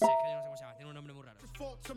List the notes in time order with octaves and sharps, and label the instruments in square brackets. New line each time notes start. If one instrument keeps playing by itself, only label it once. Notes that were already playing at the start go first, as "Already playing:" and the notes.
[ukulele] E5 A#5